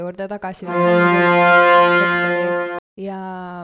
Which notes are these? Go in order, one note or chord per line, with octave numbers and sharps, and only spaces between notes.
F3 F4